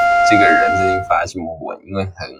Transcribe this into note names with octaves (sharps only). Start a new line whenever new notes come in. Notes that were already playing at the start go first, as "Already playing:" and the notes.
Already playing: F5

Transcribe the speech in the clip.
这个人最近发什么文，因为很